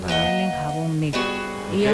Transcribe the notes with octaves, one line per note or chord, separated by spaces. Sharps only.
A#3 B4 D#5 F#5
G3 B3 F#4 G#4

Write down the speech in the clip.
bañarle en jabón negro. Y a